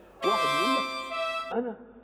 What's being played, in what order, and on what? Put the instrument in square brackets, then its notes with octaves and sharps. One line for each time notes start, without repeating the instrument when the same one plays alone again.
[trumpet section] C5 E5 [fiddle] D6
[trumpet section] E5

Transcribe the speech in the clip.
واحد يقول لك أنا